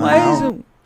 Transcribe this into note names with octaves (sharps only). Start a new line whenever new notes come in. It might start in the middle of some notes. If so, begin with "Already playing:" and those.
Already playing: D#3 A#3
D#4 A#5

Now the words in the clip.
Mas eu,